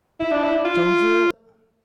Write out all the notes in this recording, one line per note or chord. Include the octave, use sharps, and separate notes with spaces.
E4
D4
E4
F4